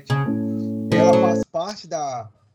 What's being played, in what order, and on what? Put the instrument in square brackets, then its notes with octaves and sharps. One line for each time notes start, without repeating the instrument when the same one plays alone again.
[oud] C#3
[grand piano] A2 A3 C#4
[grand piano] A2 A3 C#4 [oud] F3
[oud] F#3